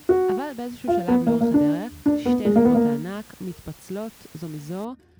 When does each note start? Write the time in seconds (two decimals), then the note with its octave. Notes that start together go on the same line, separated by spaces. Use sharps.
0.09 F#4
0.88 F4
1.08 B3
1.27 A#3
1.41 A#3
1.54 D4
2.06 D4
2.25 B3
2.45 G#3
2.56 A#3
2.65 B3
2.75 A#3